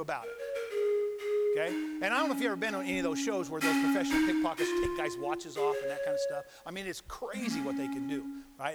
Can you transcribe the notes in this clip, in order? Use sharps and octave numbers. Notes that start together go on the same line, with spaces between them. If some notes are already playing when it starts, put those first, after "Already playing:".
A#4
C#5
A#4
G#4
G#4
D#4
C#4
C#4
C#4
D#4
F4
G#4
C#5
C#5
G#3
A#3
C#4